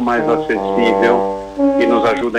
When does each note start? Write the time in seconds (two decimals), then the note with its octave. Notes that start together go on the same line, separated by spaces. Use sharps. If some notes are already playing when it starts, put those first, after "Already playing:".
0.17 D#3
0.55 G2
1.58 C#4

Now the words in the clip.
mais acessível e nos ajuda